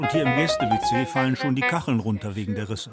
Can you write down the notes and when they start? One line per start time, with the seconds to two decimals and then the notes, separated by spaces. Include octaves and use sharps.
0.03 G#4 F5
0.14 D#5
0.25 B3 F5
0.37 D5
0.49 D#5
0.60 F5
0.71 G5
0.82 G#5
0.94 C4
1.16 C4
1.40 C4
1.62 B3